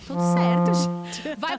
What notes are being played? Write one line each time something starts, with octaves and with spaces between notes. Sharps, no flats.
F3